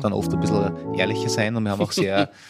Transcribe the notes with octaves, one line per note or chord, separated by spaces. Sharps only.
E2 E3 C#4
A2 F#3 C#4 F#4 A4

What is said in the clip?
dann oft ein bisschen ehrlicher sein und wir haben auch sehr,